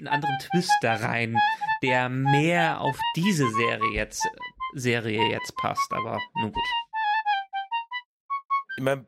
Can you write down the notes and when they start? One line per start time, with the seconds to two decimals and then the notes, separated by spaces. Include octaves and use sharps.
0.10 A5
0.22 G#5
0.29 G5
0.50 G5
0.68 G#5
0.88 G5
1.34 G#5
1.47 A5
1.60 G#5
1.66 A5
1.86 A5
2.25 G#5
2.56 G5
2.64 G#5
2.84 A5
2.98 A5
3.03 A#5
3.23 B5
3.42 C6
3.53 C#6
3.61 C6
3.80 C#6
4.20 A5
4.40 B5
4.60 C6
5.18 A#5
5.37 B5
5.56 C6
5.76 C#6
5.90 C#6
5.95 C6
6.16 B5
6.35 A#5
6.55 A#5
6.63 B5
6.71 A#5
6.93 A5
7.03 G#5
7.13 A5
7.25 G#5
7.33 G5
7.53 G5
7.71 A#5
7.91 B5
8.30 C#6
8.50 C#6
8.69 G6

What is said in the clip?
einen anderen Twist da rein, der mehr auf diese Serie jetzt, Serie jetzt passt, aber nun gut. Ich meine,